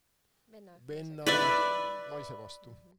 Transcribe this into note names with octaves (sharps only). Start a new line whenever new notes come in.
B4 D5 E5